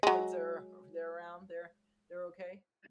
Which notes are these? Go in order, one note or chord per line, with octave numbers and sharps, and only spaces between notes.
F#3 G#3